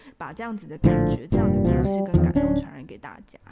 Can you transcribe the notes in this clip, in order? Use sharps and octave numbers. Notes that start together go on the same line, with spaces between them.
A#1 A2 D3 F3
F1 G2 A#2 G3
C#2 B2 F3
G3
E2 D#3 F3
D1 C#4 D4